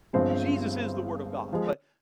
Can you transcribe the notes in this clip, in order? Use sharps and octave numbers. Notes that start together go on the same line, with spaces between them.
G1 G2 F3 G#3 C4 C5
F3 G#3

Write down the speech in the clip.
Jesus is the Word of God, but